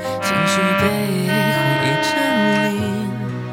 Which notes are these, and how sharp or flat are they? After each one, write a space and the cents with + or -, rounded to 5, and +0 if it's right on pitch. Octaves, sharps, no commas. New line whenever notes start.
G3 +0 A#3 +0
D#4 -40 D#5 +0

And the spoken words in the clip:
情绪被回忆占领，